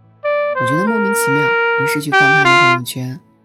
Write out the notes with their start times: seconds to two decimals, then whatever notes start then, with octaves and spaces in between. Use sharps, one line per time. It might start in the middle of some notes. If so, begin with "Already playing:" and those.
0.24 D5
0.55 C5
0.87 A#4
2.13 G4
2.45 F4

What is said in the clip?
我觉得莫名其妙，于是去翻他的朋友圈，